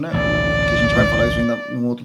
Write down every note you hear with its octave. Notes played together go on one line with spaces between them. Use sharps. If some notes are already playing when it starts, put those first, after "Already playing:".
A1 D2 B2 D5